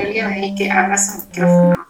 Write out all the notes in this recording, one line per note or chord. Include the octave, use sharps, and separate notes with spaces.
G3
F3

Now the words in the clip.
alguien ahí que abra su micrófono.